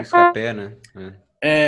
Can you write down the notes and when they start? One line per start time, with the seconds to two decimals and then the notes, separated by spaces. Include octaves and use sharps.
0.14 F4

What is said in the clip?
Buscapé, né? É.